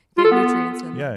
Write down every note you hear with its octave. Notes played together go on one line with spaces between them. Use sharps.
F4
A4
B3